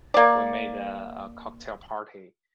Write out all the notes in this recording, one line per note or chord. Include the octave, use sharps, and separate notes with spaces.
A#3 D5